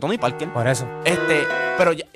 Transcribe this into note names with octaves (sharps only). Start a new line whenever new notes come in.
D#3 D4 F#4
E4 F4 B4 D#5
C4 F4 F#4 E5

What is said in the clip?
Tony Parker. Por eso. Este, pero